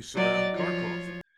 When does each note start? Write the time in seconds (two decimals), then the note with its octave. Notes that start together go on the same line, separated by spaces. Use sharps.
0.15 F#3 D5 D#5
0.53 F3 F4 C#5